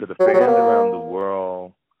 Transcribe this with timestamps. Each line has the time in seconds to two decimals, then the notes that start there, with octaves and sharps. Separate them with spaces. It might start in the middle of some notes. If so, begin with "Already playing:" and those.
0.20 F#3
0.27 G4
0.34 F#3
0.40 B3
0.47 A#3